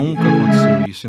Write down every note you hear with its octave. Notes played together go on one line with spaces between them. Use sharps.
C#3 E3 A3 G#5
C#3 G#3 E5